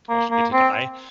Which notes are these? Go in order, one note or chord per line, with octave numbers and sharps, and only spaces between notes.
A#3
A#3
C4